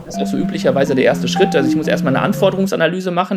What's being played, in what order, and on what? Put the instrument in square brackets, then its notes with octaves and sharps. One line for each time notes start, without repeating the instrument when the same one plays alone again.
[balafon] G3
G3
F3
C4
F3
F3 G5
D#4
F3
D3
D3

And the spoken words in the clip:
ist das auch so üblicherweise der erste Schritt. Also ich muss erstmal eine Anforderungsanalyse machen.